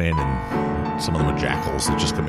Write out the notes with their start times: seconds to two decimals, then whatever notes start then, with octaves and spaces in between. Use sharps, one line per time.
0.12 B5
0.18 F#1 A5
0.51 E2 D3 F#3 A3
0.85 F#1 A5
1.18 E2 D3 F#3 A3
1.53 F#1 A5
1.85 E2 D3 A3 B5